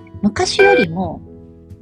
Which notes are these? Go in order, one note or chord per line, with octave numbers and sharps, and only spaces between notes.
B4 G6 D7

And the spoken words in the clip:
昔よりも